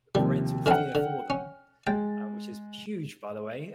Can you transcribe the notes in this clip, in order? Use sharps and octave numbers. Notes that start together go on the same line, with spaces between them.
D#2 C3 F3 G3
D3 E3 C4 F#5 G5 F6
D3
C#4
G#3 G5 A6